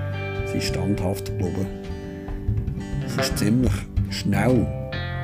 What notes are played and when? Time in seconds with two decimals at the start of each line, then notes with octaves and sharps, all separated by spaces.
0.39 A#2
0.69 C3
1.28 G#2
1.89 F2
2.04 F2
2.48 G#2
2.57 A#2
2.67 C3
2.77 A#2
2.92 C#3
3.01 C3
3.10 A#2
3.18 C3
3.31 D#3
3.37 C#3
3.67 G2
3.97 G2
4.55 G#2